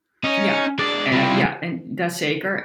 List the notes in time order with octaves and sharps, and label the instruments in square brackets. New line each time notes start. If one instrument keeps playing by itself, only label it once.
[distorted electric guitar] C#4 [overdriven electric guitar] D#4
[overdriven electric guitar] G#3 D4 [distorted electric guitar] D5
[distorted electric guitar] C3 G3 [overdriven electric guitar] E4 F4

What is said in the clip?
Ja, uh, ja en dat zeker.